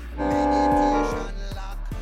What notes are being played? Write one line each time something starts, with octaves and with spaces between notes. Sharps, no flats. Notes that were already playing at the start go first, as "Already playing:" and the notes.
C3 B3 D4 G#5
D2 B2 A#4